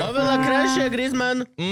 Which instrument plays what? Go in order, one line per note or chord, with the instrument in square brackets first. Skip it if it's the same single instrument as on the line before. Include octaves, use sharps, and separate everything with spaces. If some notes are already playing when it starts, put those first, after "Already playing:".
[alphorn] C4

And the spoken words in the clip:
Oveľa krajšie a Griezmann.